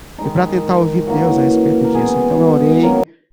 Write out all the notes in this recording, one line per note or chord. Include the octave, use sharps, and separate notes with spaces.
D#3 G#3 D#4
F#2 E3 A#3 F#4
A#4
B2 G#3 B3 G#4
D#3 F#3 A#3 C#4 A#4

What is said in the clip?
e para tentar ouvir Deus a respeito disso. Então eu orei,